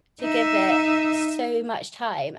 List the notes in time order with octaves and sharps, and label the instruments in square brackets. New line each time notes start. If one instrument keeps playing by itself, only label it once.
[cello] D#4 E5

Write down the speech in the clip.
to give it so much time.